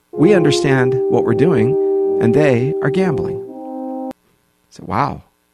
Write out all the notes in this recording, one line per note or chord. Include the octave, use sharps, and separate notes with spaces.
F2 C3 D#3 G3 F4 G#4
D#4 G4
F2 C3 D#3
G#2 G3 A#3
D#4 G4
A#2 F3 A#3
C4 D#4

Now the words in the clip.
we understand what we're doing and they are gambling. I said, Wow,